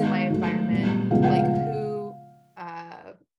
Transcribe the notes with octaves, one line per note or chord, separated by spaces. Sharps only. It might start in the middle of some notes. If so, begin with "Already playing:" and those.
Already playing: D#3 G#3 B3 F5
D#3 F#3 A3
A#2 G3 B3
C#3 F3 G#3 B3 F5
F#5
F5